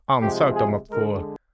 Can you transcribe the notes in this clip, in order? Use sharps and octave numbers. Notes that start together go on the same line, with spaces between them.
C3 F3 G#3 G4
G#4
D3 G#3 A#4